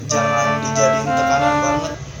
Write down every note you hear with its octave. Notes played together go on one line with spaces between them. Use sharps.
A3 D5
A3
E5
C4 F5
D4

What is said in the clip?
jangan dijadiin tekanan banget.